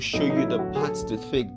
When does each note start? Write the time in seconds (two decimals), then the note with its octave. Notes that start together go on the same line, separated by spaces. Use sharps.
0.13 B2 F#3 A3 D#4
0.30 D#4
0.36 E4
0.48 E4
0.59 F#4
0.75 G#4
0.81 A4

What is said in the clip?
show you the paths to take